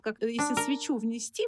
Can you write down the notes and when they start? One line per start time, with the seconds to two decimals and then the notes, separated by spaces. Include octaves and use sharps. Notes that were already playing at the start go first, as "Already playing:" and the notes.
0.39 D4
0.57 A#4